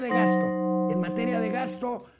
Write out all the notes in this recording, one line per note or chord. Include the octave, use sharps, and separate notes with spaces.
F#3 D#4 C5 F#5 C6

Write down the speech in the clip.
de gasto, en materia de gasto,